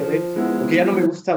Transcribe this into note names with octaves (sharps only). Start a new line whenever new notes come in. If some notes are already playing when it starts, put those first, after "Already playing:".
Already playing: F3
G#3 B3 E4
F3